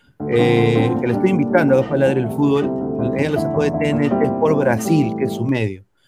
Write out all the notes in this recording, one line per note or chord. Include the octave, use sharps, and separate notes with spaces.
D2
D3 F3 C4
D2
D3 F3 C4
A#2
G3 D4
A#2
G3 D4
C2
C3 E3 A3
C2
C3 E3 A3
D2
C3 G3 C4 E4
D2
C3 G3 C4 E4
E2
D3 A3 E4
E2
D3 A3 E4
A#2
G3 C4 E4
A#2
G3 C4 E4
A2
E3 G3
A2
E3 G3